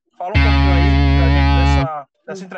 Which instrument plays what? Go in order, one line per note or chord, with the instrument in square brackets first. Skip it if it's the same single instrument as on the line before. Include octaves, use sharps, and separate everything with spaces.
[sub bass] D2 [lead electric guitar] C#3